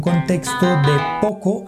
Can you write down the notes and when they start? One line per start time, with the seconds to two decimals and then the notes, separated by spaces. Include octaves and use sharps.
0.07 C3
0.46 B3
0.63 C4
0.84 B3
0.98 E3